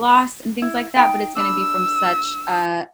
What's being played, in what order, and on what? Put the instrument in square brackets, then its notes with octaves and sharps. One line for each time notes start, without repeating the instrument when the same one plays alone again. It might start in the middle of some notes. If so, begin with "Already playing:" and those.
[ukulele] E4
D#4 G5
[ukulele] D4 B5 [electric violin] E6